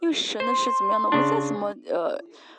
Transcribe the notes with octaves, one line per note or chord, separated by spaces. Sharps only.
C5 C6
C#3 D4